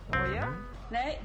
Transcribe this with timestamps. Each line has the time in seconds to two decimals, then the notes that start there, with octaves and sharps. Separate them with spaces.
0.13 C4
0.42 B3